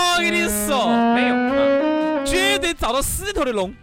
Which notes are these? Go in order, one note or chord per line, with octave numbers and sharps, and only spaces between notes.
G#3
A#3
B3
C#4
D#4
C#4